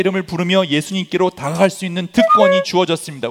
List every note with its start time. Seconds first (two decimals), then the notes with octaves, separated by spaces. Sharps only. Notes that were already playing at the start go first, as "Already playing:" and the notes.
2.17 E5
2.28 D#6
2.39 C#5